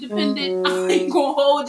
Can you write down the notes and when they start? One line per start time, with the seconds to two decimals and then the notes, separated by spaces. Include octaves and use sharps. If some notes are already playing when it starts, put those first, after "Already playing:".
0.10 G#3
0.40 F#3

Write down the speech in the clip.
dependent. I ain't gonna hold